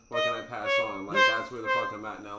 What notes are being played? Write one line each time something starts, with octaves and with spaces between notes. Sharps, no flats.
D#5
C#5
C5
C5